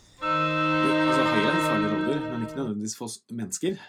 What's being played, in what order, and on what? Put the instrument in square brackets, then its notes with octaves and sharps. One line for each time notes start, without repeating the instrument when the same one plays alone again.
[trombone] D#3 [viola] D#4 [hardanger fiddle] C5 [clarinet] E6